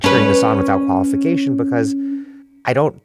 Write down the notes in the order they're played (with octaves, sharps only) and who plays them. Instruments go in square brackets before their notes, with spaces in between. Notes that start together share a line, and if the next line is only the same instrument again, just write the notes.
[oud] C#4 B4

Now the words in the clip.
cheering this on without qualification because I don't